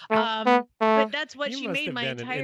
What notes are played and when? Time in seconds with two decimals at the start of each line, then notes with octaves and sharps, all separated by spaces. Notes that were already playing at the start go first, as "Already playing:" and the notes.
0.10 A3
0.46 B3
0.81 A3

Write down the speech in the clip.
um, but that's what you she made my entire.